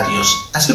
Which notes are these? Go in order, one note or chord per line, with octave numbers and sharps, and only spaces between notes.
C#6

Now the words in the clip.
Dios. Así